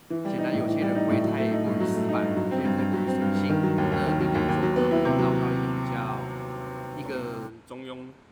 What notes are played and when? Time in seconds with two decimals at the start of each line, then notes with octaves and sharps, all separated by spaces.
0.10 E3
0.25 G3
0.38 D#4
0.53 A2
0.67 E3
0.82 G3
0.95 D#4
1.09 A2
1.24 F#3
1.38 A3
1.51 D#4
1.66 G2
1.80 F#3
1.95 A3
2.09 D#4
2.23 G2
2.36 F#3
2.51 C4
2.65 G2
2.79 G2
2.93 F#3
3.07 C4
3.22 G2
3.35 G2
3.49 D#3
3.63 F#3
3.78 D#2
3.92 D#2
4.06 D#3
4.20 F#3
4.35 D#2
4.48 D#2
4.63 F#3
4.76 B3
4.91 E4
5.05 C3
5.19 F#3